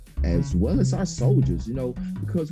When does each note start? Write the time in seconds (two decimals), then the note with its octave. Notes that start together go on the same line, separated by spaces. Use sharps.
0.17 C#2
0.34 C#3
0.51 D#2
0.74 C3
0.98 E3
1.18 C3
1.42 B1
1.59 A#3
1.74 F3
1.96 F#3
2.16 G#1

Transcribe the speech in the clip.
as well as our soldiers, you know, because